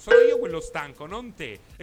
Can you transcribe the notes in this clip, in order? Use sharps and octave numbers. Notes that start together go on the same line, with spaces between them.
A#4 B4